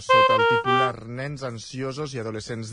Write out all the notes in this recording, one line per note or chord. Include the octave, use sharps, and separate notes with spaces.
C5
C5
A#4
G4